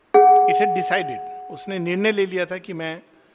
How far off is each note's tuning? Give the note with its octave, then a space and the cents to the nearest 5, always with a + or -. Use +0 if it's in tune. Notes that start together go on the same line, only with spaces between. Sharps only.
G#4 +0 F#5 +0